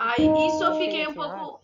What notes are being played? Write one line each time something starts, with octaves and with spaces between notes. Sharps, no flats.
D#4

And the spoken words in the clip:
Aí isso Eu eu fiquei um pouco.